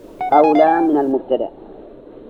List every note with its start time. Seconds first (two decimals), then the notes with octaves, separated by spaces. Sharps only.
0.21 F#5
0.32 F5
0.44 G#5
0.55 F5
0.67 G5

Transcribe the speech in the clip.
أولى من المبتدأ